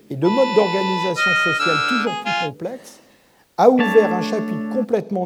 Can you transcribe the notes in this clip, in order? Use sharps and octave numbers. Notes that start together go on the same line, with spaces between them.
B4 A5
D#5 F6
D3 E6 F6
G#4
F4 G#5
A3 D4 C#5 A5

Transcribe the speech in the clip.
et de modes d'organisation sociale toujours plus complexes a ouvert un chapitre complètement